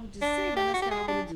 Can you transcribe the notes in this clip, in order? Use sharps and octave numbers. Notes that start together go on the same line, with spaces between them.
D4
G4
F#4
G4
G#4
D4